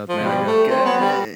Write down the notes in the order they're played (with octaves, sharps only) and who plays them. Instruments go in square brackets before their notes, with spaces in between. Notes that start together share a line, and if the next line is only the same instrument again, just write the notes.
[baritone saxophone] F3
G3
A3
C4
B3
G3